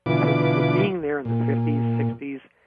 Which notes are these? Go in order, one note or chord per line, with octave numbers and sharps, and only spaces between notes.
B2 D3 E3 F4 B4 D6
A#2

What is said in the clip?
for, for being there in the 50s, 60s,